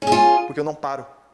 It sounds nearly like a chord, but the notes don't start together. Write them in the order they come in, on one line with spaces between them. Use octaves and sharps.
C#4 G#4 F4